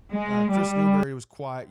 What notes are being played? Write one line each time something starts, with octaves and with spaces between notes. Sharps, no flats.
G#3
G3